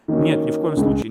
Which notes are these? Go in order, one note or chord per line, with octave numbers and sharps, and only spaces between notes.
D#3 A#3 C#4 F#4
C#2 C#3 G#3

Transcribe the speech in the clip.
Нет, ни в коем случае.